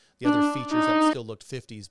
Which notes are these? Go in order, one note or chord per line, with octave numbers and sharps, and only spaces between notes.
D4
D#4